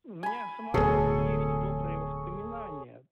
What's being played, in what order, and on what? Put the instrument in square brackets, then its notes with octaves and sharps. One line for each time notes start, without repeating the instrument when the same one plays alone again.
[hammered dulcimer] G#5 B5
[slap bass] D1 B2 [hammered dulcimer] G#4 A4 C#5